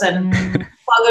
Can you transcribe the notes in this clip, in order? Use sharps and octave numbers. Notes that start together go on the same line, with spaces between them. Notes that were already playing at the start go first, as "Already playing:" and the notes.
F#3